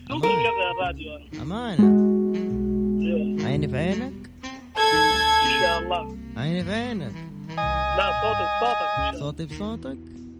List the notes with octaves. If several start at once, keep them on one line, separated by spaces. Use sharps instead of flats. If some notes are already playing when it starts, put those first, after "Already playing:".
A#4
G#3 F#4
A4 G#6
D#5 G#5